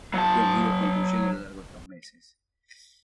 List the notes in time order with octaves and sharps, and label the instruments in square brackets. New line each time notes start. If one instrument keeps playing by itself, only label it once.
[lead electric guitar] F#3 A5